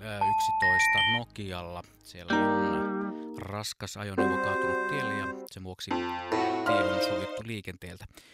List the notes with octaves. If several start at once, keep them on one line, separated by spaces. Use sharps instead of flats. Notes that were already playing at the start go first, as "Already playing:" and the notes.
A5
A#6
D7
G7
G3 A#3 D#4 G4 A#5 G6
G3 C4 F#4 C5
F2
A2 C4 F#4
D#4 C5 D5 F5 C6 F6